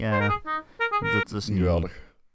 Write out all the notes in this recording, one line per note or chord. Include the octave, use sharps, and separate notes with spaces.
C5
A#4
G#4
D#4
A#4
G#4
A#4